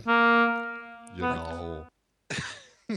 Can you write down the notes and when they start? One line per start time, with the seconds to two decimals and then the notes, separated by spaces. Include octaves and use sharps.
0.07 A#3
1.22 B3